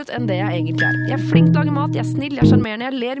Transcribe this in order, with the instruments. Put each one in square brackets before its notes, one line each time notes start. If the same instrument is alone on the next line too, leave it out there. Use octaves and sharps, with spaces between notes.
[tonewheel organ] B2 D#4
[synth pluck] G#6 A6
E3
[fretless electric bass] G#2 D#3 [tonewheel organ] A#3 B3 F4